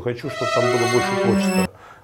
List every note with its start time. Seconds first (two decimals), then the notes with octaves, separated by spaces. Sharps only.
0.22 D#5 E5
0.55 F#4 C7
0.91 G3
1.24 F#3 E7